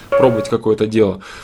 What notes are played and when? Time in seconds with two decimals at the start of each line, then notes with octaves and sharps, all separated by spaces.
0.12 C#5